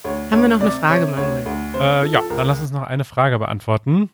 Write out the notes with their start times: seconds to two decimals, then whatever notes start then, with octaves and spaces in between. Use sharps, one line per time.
0.04 D2 C#5
0.32 D2 C#5
0.61 C3 D5
0.89 C3 C#5
1.17 D2 C#5
1.46 D2
1.74 C3 C5
2.02 F3 A4
2.17 A4
2.30 C#2 A#4